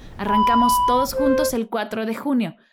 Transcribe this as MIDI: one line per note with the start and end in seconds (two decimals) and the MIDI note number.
0.27 1.03 83
1.14 1.47 72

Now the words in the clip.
Arrancamos todos juntos el 4 de junio.